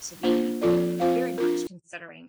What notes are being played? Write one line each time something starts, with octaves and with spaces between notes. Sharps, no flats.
A#3 D4 F4 C5
F3 C4 F4 A4 D5
C4 F4 C5 F5
D4 F4 A#4